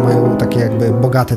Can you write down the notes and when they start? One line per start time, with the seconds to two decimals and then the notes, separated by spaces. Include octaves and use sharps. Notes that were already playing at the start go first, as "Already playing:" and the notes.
Already playing: C3 G#3 B3
0.08 D#3
0.25 G#3
0.41 B3
0.57 C4
0.73 B2
0.89 B2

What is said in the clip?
mają takie jakby bogate